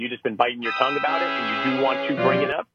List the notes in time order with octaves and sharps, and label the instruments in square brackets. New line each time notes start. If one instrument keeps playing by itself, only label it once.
[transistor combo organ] G5 B5 E6 [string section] D#6
[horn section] E3 C#4 [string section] G#4
[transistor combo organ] B2 F3 F#3 [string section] F4 [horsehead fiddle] G4 D5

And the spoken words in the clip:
you've just been biting your tongue about it, and you do want to bring it up,